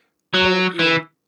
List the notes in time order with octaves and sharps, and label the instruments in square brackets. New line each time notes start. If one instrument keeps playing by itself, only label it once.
[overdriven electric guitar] F#3
E3